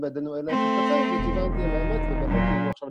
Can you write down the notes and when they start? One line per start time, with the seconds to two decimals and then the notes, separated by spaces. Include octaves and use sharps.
0.50 A3 C4
1.19 E1
1.53 D#3
2.27 A#2 F#3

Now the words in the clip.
בידינו אלא אפס קצר, וכיוונתי אל האמת, ובאמת תראו עכשיו